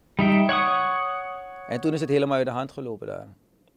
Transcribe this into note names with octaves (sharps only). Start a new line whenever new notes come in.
G3 D#4 E5 G5
C#5 F#5 C#6 D#6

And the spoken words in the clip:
En toen is het helemaal uit de hand gelopen daar.